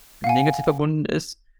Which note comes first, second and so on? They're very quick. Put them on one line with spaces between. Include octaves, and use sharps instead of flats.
F5 F#5 G#5